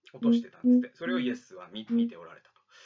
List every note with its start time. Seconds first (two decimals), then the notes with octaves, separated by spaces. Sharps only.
0.23 A#3
0.64 B3
1.06 B3
1.90 A#3